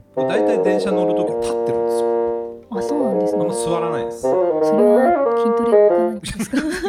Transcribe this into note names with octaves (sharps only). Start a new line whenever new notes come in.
C3
G#2
F#2
G#2
F#2
G#2
A#2
A#2
A#2
C3
G#2
G#2
A#2
C3
F#3
F3
D#3
D#3
G#3
C4
F4
C#4
A#3
G#3
F3